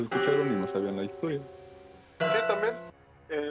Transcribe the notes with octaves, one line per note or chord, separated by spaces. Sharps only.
F#3 C4 G4
F3 B4 E5